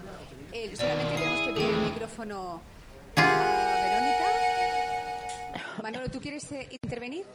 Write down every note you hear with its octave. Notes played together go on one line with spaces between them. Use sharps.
B2 D#3 A#3 D5
E4 G#4 C7
F2 D3 E3 G#3 A3 G#4 G5
F4 G4 G#4 A#4 F#5 G#5